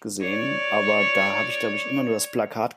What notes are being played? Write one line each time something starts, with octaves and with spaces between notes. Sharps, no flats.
C#5 D5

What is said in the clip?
gesehen, aber da habe ich, glaube ich, immer nur das Plakat